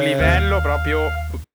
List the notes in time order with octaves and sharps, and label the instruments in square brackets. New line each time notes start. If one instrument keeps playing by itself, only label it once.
[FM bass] D#2 [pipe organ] F5